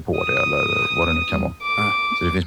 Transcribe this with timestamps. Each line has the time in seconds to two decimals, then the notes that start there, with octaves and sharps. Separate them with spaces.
0.17 D#6
1.62 D6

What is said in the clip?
på det eller vad det nu kan vara. Nej. Så det finns